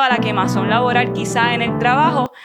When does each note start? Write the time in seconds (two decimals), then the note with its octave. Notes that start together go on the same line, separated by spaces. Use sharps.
0.11 A3
0.18 B1 B3
0.43 B1 B3
0.55 A3
0.68 B1
0.92 B1 G3
1.17 E3
1.29 G3
1.42 E3
1.67 D2 A3
1.92 D2
2.04 B3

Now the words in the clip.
a la quemazón laboral quizá en el trabajo,